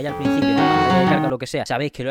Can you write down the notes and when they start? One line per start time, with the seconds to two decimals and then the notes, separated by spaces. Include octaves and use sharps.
0.09 F2
0.25 C#4
0.42 C#4
0.57 D#3 F#4
0.74 F2
0.90 F#3
1.07 D#3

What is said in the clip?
haya al principio en la pantalla de carga o lo que sea, sabéis que lo